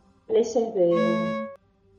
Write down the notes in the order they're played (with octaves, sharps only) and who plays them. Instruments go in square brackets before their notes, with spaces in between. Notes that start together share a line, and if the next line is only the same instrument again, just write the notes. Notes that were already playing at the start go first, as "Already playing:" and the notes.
[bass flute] A3 [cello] C#5